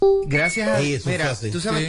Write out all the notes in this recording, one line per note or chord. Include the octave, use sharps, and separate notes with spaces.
G4
C#7
C#5